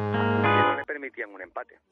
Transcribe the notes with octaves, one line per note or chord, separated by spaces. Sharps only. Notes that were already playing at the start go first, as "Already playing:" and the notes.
Already playing: G#2
A#3
D4 F4 G#4 B4